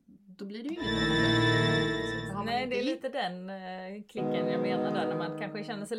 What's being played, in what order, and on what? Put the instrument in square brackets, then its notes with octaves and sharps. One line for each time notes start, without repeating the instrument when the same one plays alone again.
[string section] A#1 D#3 A3 E4 A6 A#6
[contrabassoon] B2 [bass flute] D#3 [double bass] G#3 [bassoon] B3